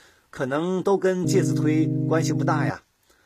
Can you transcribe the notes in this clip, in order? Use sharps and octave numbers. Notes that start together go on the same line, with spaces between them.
C3 D#3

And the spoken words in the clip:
可能都跟介子推关系不大呀。